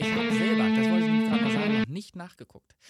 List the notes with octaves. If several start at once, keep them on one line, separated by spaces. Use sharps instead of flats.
A3
A#3
A3
A#3
A3
G#3
A3